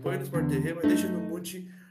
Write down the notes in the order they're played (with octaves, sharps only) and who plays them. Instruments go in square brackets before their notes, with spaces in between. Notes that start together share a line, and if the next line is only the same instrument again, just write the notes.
[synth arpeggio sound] C#3
[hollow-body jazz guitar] E2 D3
[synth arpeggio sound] G2 [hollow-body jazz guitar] A3 D#4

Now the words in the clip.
Põe no Sport TV, mas deixa no mute,